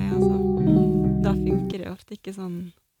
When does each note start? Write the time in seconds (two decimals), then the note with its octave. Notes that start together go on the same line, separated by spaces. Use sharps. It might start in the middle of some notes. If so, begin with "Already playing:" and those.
Already playing: D2 C3 G3
0.11 D2 C3 G3 F#4
0.22 G4
0.34 F#4
0.57 C2 C3 D#3 G3 F#4
0.67 D#4
0.76 F#4
1.04 C2 C3 D#3 G3
1.50 C3 F#3 G4